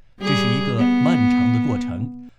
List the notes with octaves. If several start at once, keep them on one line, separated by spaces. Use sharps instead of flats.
G3 G#4
B3